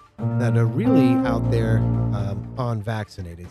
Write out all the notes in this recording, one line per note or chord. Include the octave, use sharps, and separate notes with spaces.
A#2
C4
A#1